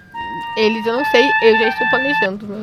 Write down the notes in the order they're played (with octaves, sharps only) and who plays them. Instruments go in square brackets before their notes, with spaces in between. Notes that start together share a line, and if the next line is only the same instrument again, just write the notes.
[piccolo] A#5
A5
A#5
A5
G5
A5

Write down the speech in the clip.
Eles eu não sei, eu já estou planejando.